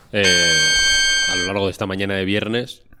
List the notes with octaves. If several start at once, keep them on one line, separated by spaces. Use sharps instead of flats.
G6 C#7